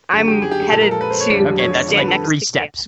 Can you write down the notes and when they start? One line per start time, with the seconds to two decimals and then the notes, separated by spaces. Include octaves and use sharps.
0.13 F#2 D3 F#3 G#4
0.28 G4
0.42 G#4
0.51 G4
0.62 G#4
0.71 A#2 F3 G#3 A4
0.81 A#4
0.91 A4
1.01 B4
1.11 C5
1.20 C#5
1.30 F2 D3 F3 G#3 D5
1.59 C#5
1.89 F2 D3 G3
1.99 B4
2.08 A4